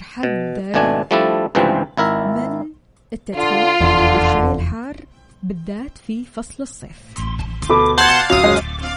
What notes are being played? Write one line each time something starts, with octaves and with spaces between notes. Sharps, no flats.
B2
G#1 B2 A3 D4 G#5
F3 G3 A3 D4 E4 A4
C#2 G2 C3 E3 F3 C4
G#1 E4 A#4 E5
D3 F4
F1 E2 D3
B2 A4 B5 D6
F#5 A5 C6 G6 G#6
F#2 F#3 F5 D#6
F#1 F#3 G#3